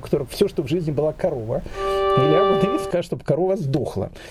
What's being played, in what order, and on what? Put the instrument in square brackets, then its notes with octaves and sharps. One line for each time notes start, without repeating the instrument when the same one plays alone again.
[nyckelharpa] G4 D5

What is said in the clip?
которых все, что в жизни была корова. Или Агуновец скажет, чтобы корова сдохла.